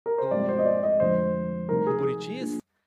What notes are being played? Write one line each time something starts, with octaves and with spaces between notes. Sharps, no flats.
A#4
C5
G2 F3 G#3 C4 D5
C5
D#5
D5
D#5
F1 F2 D3 G#3 C5
D2 C3 G3 C4 D#4 A#4
G#4
G#4
F3 A#3 D4